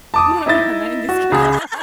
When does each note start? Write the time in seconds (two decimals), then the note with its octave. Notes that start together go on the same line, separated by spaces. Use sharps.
0.14 A5 D6 D#6
0.46 D#4 E4 D#5 E5 A6
1.09 F#4
1.32 C#2 G#4